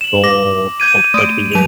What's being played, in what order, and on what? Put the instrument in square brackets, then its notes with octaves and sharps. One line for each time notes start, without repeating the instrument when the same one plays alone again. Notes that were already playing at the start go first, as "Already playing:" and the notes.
[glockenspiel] E7 F#7
[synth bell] D6 [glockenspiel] A#6
[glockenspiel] G6 G#6 D#7
[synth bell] A3 [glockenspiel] D#6 D7
[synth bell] F#3 D#7 F7